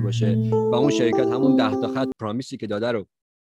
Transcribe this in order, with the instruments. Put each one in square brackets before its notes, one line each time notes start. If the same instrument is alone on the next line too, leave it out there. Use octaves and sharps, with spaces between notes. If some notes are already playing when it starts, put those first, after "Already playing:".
Already playing: [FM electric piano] A#2
A3
A4
E4
G4
C4
G4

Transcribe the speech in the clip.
باشه و اون شرکت همون ده تا خط پرامیسی که داده رو